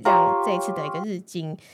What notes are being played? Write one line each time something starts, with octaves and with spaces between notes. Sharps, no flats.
F4 G4 A#4 C#5 A#5